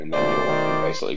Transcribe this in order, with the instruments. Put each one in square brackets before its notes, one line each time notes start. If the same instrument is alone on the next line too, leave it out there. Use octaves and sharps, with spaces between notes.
[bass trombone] C#2 [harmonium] B2 A3 [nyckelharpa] C5 [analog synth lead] D5
[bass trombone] D#3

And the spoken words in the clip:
and then you'll basically